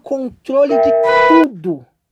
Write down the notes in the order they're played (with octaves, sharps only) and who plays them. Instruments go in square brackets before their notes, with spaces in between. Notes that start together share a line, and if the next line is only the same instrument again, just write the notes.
[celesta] A#4 E5 G5
[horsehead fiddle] B4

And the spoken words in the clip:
controle de tudo,